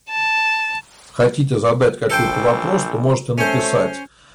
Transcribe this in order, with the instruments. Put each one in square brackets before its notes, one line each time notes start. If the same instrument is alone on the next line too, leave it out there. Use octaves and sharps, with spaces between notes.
[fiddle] A5
[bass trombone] A#1 [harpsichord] A4 C5 G5
[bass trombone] A3 [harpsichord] C#4 C5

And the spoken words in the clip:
хотите задать какой-то вопрос, то можете написать